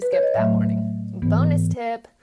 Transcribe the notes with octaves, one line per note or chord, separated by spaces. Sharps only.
B4
C#5
D#5
A2 F#3 A3 E5
G#2 E3 B3